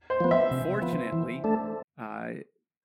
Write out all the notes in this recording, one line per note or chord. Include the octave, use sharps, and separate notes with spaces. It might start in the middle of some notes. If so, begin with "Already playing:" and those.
C5
F3 B3
E5
C3
F3 B3
E3
A3 D4 A4